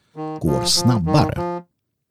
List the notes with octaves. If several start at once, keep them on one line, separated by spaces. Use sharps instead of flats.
D#3
F3
F3
D#3
F3